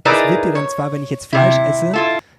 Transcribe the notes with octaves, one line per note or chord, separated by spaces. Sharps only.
D#4 E4 G#4 A#4 B4 D5
C#5
C3 E4
E4 F4 A4